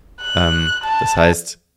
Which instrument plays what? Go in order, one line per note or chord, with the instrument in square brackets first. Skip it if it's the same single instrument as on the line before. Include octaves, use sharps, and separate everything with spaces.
[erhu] F#6
A5